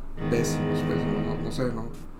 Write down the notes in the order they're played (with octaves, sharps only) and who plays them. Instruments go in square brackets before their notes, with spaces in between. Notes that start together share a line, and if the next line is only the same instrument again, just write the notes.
[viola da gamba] E2 G#2 D#3